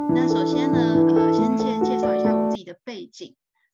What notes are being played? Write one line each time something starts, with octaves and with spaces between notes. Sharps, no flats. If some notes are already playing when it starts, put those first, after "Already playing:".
Already playing: D4
E3
A4
D4
E3
E3
A4
A3
A4
F#4
D5
A3